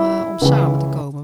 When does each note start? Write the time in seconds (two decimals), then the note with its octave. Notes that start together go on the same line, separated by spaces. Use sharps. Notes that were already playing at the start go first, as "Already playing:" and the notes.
Already playing: E4
0.42 C#2 C#3 E3